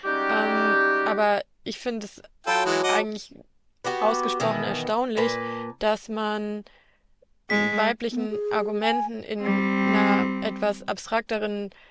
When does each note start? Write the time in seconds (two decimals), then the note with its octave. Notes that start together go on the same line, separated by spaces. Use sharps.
0.05 G3 G#3 C#4 D#4 F#4 G4
2.47 F#3 F4 A4 G5 A5 B5
2.65 E3 G#3 F#4
2.83 D#5 F#5 D6
3.85 B3 F#4 G4 B4
4.40 B2 D#3 E3 B3
5.17 A#2 A#3 B4 A5
7.50 G#3 B6
8.12 B3
8.30 G#4
8.82 G#5
9.41 G3 C4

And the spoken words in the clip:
Ähm, aber ich finde es eigentlich ausgesprochen erstaunlich, dass man weiblichen Argumenten in einer etwas abstrakteren